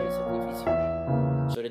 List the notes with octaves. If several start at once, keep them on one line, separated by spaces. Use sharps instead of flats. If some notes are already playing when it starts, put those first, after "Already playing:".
Already playing: A#1 C#5
A#2 A#3
E2 E5
C#3 E3 A#3